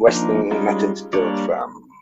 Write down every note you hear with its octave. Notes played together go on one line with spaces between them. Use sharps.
F3 A#3 D4 D#4
G3 G#3 C#4 D#4 F4
G3 A#3 D4 C#5 D5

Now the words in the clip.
Western methods of um,